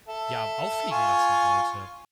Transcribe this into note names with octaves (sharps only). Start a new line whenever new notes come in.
A4 E5
F4 G#5 C#6